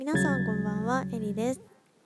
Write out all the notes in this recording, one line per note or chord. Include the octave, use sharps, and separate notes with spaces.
D#2 C#3 F#3 G3 G#6 A6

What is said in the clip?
皆さんこんばんは、エリです。